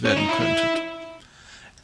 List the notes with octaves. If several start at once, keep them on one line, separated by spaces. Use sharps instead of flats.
C#4
D#4
E4
E4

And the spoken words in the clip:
werden könntet.